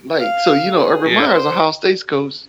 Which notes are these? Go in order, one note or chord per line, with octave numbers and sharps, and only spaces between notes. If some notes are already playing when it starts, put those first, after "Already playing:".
F5
G#4
C5